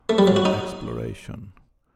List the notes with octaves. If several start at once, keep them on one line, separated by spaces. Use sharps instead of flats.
A3
G3
F#3
F#4
D#4